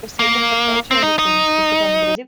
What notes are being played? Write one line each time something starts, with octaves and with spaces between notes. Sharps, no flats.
A#3
C4
D#4
D#4